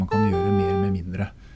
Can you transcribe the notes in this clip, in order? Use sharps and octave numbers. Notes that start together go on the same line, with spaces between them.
A4
G4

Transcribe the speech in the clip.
man kan gjøre mer med mindre.